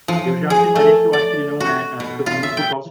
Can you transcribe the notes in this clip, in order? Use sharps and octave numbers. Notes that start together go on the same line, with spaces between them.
F3
G#4
A3
D5
F#4
B2
F4
E5
G5